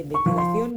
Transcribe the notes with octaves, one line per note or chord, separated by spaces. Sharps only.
C#6
F3
C6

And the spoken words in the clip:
investigación